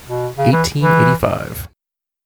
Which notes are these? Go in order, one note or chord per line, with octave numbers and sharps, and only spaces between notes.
B2
C#3
E3
E3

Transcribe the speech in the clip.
1885.